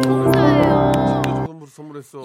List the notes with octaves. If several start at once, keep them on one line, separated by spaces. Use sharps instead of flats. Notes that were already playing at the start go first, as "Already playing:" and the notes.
Already playing: C3 C5
G4
C2 E4
D4
C2 C4
C2